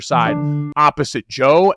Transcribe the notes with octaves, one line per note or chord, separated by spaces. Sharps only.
E3
D4
E3
D3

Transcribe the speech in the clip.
side opposite Joe.